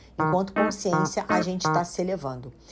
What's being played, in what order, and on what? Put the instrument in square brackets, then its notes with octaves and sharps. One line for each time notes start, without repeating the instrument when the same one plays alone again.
[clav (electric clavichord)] D#3
A3 D#4
D#3
A3 D#4
D#3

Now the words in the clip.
Enquanto consciência, a gente está se elevando.